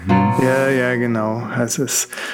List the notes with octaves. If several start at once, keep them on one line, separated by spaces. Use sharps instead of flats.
B2 F#3 F4